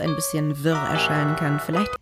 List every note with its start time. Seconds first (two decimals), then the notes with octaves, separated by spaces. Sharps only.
0.06 C#5 D6
0.72 F#4 E5 A#5 D6
0.95 A1 G4 A#4 G#5
1.73 B4 D#6